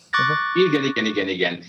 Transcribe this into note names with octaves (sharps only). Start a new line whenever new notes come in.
C#6 D6 F#6 A6 A#6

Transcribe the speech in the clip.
Aha. Igen, igen, igen, igen.